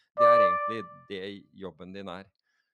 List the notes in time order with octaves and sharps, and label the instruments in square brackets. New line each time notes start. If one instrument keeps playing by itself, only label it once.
[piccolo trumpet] D5